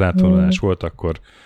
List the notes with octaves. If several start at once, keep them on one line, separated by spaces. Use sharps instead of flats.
F#3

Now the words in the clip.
átvonulás volt, akkor